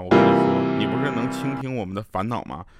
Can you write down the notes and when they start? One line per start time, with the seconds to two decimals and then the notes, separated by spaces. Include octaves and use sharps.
0.11 C3 E3 G3 A#3 F4